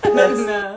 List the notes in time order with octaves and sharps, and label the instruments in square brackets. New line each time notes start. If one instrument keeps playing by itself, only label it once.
[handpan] G#4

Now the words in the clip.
That's know.